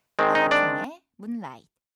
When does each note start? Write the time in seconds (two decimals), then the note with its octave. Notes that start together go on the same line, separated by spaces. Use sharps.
0.19 D#3 G#3 C4
0.35 D#4 D#5
0.51 D4 D5